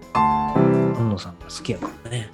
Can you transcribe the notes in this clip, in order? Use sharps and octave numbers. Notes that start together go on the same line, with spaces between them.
D2 A5 C6
C3 E3 G3 C4